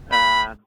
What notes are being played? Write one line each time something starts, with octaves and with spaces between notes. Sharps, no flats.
B5